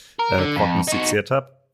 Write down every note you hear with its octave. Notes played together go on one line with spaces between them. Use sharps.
A#4
D3
F2
D#4 F#4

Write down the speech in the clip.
äh, prognostiziert habe.